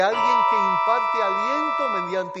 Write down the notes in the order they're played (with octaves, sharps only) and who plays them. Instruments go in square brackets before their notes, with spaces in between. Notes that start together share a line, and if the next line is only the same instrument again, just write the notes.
[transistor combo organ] E5 D6 [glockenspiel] A#5 B5 F#7